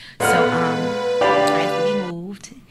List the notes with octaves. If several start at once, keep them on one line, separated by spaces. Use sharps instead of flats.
A#2 G#3 B3 A4 B4 F#5 F6
D2 D4 G4 D5 F5 B5